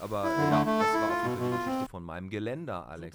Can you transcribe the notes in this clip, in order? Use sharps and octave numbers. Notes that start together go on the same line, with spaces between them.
E4
D3
A3
A3
A4
E4
F4
B2
B2
F4
C4